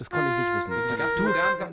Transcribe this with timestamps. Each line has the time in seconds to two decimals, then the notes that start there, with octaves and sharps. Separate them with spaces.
0.13 F4
0.70 A#4
0.98 A#4
1.27 C5